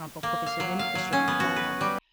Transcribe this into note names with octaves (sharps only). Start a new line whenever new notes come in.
A#3
F5
F#3
F5
F#3
C#4
B3
F#4
B4
G3